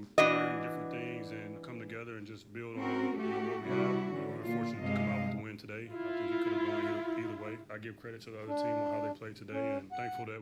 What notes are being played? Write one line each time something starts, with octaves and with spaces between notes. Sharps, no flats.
E3 D4 F#4 D#5
C4 C#4 F#4 A#4
A3 F#4 G4
C3 G3 D4 E4 F#4
D3 E3 A3 C#4
A#2 F4
G2 C3 G#3 D#5 F5
E4 F4
D4
C#4
F#5